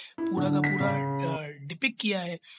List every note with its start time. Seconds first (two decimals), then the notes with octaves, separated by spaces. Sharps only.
0.18 E4
0.37 D3
0.64 B6
0.80 C#3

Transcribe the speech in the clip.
पूरा का पूरा डिपिक किया है